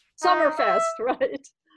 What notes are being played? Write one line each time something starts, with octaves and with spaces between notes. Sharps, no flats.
D#4
E5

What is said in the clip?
Summerfest, right?